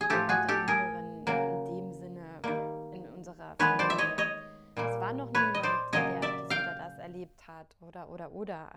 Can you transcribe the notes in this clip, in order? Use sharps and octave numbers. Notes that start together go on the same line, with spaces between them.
G#4
A2 F3 A3 G4 A4
F#4 G#4
G4 A4
G#4 A#4
C#3 F#3 A#3
D#3 G3 A#3
D#3 G#3 B3 B4 C#5
C5 D5
E5
C#5 D#5
C#5 D#5
A#2 G3 A#3
B4 C#5
D#5
C5 D5
C#3 F#3 A#3 C#5 D#5
D5 E5
F5 G5